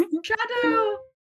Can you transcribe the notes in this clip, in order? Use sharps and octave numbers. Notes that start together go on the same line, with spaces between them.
B4
D#4
C5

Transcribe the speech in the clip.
Shadow,